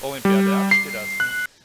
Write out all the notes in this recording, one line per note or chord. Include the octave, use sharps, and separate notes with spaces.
G3
C7
F#6